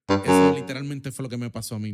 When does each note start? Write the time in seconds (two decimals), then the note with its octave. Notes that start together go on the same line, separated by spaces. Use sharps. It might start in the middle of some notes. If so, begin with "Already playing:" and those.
0.09 G2
0.27 F#2